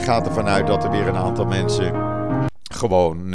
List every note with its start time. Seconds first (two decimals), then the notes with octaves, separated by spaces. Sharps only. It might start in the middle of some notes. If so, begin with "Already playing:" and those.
Already playing: F2 F4
0.18 D#3
0.53 A#3
0.88 A#2
1.23 A#2
1.58 G#3
1.94 D#4
2.30 C3